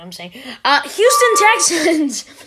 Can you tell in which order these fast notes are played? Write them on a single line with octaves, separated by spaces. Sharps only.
A#4 D6 C#5